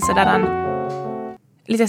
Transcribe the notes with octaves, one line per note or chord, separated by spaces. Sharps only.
F2 C6
A5
D#3 A#3 F#5
A4
F2 F#4
C#3 A3 C4
C#3
A3 C4